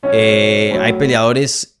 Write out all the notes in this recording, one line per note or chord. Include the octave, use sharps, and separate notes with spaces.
B2 F#3 C#4
A2 F#3